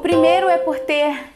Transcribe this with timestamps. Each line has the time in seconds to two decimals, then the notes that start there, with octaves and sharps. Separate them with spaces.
0.12 C4